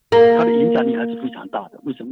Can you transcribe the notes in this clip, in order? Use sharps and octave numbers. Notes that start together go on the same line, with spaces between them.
A#3